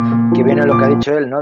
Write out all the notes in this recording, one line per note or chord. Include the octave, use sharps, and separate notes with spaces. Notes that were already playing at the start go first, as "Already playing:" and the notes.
Already playing: A#2 D6
A#2
F3
F3
A#2 D6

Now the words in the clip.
que vienen lo que ha dicho él, ¿no?